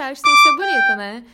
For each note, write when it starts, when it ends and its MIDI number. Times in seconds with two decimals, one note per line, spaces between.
0.25 0.53 86
0.62 0.92 79